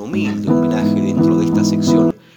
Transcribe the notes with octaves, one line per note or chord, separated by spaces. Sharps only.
G#2
E3 B3 E4
G#2
E3 B3 E4
G#2
E3 B3 E4